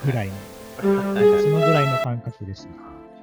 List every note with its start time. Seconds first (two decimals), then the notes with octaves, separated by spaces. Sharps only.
0.83 G3
1.18 G#4
1.58 E5